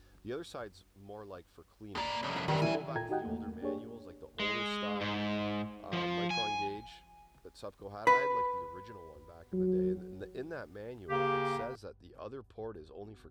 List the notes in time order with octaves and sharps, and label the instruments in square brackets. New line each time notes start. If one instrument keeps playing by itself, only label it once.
[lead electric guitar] A2 A#3 [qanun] B4 D5
[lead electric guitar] C2 F2 [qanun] C#4
[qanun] F#5 B5 C#6
[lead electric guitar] G#2 E3 [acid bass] D#3 [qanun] G3
[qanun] E3 [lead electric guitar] F#3 G#5
[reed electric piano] A#2 F4 A4 G5 A#5 G#6
D#4 F#4 G4 D#5 F#5 G5
E2 A3 A#3
A#3 D4 G4 G#4 C#5
[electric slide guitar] G#3
G#2
F3
G#5
[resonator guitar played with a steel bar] B4 [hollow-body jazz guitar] B5
[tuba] F#3
[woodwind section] C#3 A#3 G4